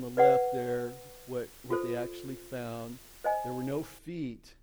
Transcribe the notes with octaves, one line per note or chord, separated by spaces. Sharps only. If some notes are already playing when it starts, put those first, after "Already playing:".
B4 D5 F#5
F4 A4 C5
C5 D#5 G#5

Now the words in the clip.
the left there what, what they actually found. There were no feet